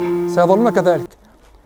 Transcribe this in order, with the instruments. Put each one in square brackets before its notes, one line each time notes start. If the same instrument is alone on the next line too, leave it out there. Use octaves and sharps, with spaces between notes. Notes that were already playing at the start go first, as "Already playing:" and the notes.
Already playing: [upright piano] F3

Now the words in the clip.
سيظلون كذلك